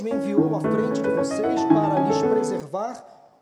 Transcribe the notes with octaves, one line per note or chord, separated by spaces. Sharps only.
C#4
D#3
A3 B4
B4
C#4 C#5
B4
C#4 C#5
D#5
E4 F#5
A5
D#3 G#5
A5
C#4 G#5
A4
B3 A4